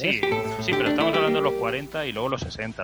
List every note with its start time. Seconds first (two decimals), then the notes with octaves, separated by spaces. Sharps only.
0.23 G4
0.31 A2 A4
0.45 A2
0.59 A2
0.72 D3 G4
0.86 A3 D4
0.99 A3 E4
1.13 G3 G4
1.27 A#3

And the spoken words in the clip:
sí, sí, pero estamos hablando de los 40 y luego los 60.